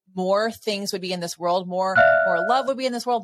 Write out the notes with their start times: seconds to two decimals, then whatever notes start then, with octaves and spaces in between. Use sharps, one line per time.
1.96 D5 E5 F5 F6 F#6